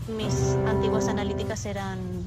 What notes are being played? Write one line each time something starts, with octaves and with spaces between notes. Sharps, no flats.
E2 C3 G3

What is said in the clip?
Mis antiguas analíticas eran,